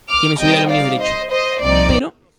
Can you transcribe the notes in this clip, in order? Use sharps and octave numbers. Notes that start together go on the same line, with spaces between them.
D6 F6
C3 G3 C4 D#4 D#5 G5
D5 F5
C5 D#5
C5 D#5
C2 A#2 F3 C4 D#4 D5